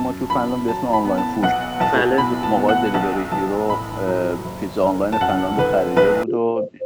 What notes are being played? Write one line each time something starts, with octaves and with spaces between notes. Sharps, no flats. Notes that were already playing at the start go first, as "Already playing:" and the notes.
Already playing: F#2 A5
F#2 B5
F#3 A5
B5
B3
A5
B1 F#5
B1 A5
B2 B5
A5
B3
F#5
B1 A5
B1 A5
A2 B5
F#3
F#1
F#1
A5
F#2 F#5
D3 B4
B1 B4